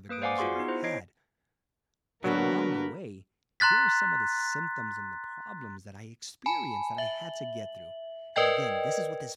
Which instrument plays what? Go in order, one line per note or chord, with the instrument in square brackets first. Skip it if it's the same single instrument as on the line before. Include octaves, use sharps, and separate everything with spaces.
[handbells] A#3 B4 D#6 D7
C5 D5 F5 F#5 G#5 D6
F4 F#4 G#4 F#5 C6 C#6
B3 D#4
E4 C5
C#5 D#5 G#6 C7 D7
[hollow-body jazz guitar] D3 B3 D4 [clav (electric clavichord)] F#3 [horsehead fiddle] A#3 F#4 [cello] A#4 B4
[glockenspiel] A#5 C6 F#6 A6 B6
[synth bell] G#5 A5 B5
E5 F#7
A#4 B4 D5 D#5 G5 G#6